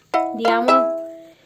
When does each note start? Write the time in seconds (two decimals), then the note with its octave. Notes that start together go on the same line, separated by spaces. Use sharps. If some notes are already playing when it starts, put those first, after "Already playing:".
0.14 E4 D#5 F#5
0.45 F4 F5
0.68 E4 G#4 E5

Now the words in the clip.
digamos,